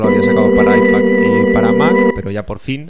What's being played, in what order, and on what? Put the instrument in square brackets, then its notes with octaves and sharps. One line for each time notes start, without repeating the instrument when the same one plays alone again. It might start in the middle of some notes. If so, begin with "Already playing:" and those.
[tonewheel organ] G3 A#3 B3 B5